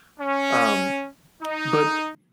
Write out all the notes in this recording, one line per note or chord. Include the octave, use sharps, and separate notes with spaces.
C#4
D#4